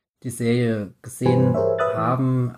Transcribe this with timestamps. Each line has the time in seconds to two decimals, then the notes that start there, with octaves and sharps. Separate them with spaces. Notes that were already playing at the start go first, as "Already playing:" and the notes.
1.25 G2 E3 G4 B4 C5 G#5
1.54 G#4 A#4 C5 C#5 E5
1.79 B4 E5 D#6 F#6 A6
1.97 E3